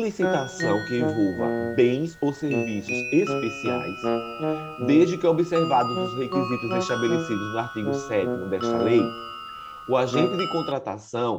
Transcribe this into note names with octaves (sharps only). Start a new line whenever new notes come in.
F#3 F#6
E3 A#6
D#3
A#2
A#2 E7
B2 D#7
C#3 E6
B2 E6
A#2 D#6
D#3
B2
E3 D#6
D#6
F#3
D#6
F#3 C#6
D#6
F#3 E6
F#6
E3
C#3
B2
A#2 E6
E6
D#6
D#6
B2 D#6
E6